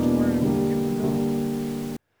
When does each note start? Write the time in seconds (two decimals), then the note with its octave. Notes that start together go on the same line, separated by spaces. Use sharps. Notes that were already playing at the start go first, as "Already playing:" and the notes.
Already playing: E2 B2 A#3 D4
0.41 D3 G3 A#3
1.03 D3 G3 A#3